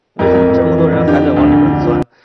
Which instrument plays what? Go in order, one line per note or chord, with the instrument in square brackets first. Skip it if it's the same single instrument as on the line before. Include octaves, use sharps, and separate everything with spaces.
[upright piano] F2 A#4
F2
F2
E3
E3
F2
D3 G4
D3
D2
D2
D3
F3